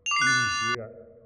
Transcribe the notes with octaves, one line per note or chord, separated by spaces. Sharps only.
F7
D6
C7
F#6
A6